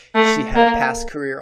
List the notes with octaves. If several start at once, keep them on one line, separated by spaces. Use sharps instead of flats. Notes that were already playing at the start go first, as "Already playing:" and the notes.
A3
A#3